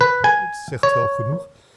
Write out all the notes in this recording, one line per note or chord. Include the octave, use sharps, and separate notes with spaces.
B4
G#5
C#5